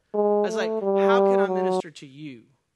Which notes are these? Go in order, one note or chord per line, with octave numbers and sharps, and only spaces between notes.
G#3
A3
G3
F#3